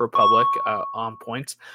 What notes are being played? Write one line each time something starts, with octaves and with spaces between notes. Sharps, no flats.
C#6